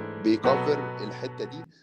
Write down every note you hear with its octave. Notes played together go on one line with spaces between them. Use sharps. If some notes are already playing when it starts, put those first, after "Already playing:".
Already playing: G#2 E3 A3 D4
B2 F#3 B3 F#4 A4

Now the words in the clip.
بيكفر الحته دي